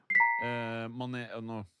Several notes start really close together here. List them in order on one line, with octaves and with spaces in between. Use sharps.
C7 B6 A#5